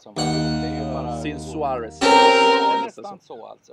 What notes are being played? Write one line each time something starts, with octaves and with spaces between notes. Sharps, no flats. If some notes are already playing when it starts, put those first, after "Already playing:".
D#2 F#5
C4 C#4 G4 A#4